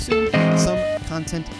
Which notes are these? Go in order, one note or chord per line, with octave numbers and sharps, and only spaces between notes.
A4
E3 G#3 C4 D#5